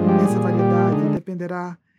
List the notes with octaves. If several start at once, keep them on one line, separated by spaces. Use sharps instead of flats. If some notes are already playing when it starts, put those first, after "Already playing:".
Already playing: G2 F3 G#3
G4
A#2 G3 G#4
G4
D3 G#3 D#4